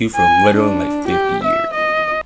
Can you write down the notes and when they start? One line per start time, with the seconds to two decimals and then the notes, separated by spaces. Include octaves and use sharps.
0.16 G#5
0.57 D4
1.09 G4
1.44 E5
1.74 D#5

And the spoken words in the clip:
you for literally like 50 years.